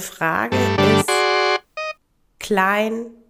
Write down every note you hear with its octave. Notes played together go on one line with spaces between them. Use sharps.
G2 A3
G2 D3 G3 A3 D4
F#4 G#4 D5 C6
D#5